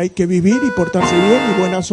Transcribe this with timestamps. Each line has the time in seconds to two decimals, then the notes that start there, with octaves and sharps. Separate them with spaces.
0.51 B4
1.00 E2 G#2 D#3 F#4 F5 A5 C6